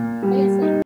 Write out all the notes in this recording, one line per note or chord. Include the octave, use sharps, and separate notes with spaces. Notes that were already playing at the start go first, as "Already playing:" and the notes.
Already playing: A#2
G3
D#4